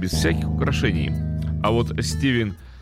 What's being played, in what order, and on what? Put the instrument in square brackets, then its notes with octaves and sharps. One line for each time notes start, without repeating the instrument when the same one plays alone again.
[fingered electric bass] D#2 G#2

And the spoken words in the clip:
без всяких украшений. А вот Стивен